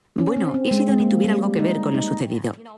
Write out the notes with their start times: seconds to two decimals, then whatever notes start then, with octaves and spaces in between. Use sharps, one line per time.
0.18 C#4
0.36 C4
0.54 C4
0.71 G#3
0.89 G#3
1.00 A#3
1.11 G#3
1.24 G3
1.59 D#4
1.94 D#4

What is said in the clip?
bueno, ¿y si Donnie tuviera algo que ver con lo sucedido?